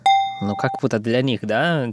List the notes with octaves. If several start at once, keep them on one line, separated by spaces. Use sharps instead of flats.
G5